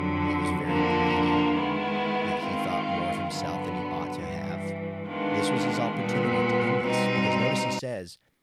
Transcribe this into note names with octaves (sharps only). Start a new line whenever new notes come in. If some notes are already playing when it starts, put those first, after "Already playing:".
Already playing: F2 D3 F#3
F2 D3 F3 A#3 D4
D#3 G#3 B3 E4
D#3 G#3 C4 F4
G2 D3 F#3 B3
G2 E3 G3
D#3 G#3 B3 D4 F4
A#2 G3 B3
B2 G3 C4 D#4